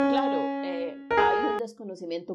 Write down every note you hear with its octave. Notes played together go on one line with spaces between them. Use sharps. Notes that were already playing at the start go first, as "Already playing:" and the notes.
Already playing: C#4
A#4
G#4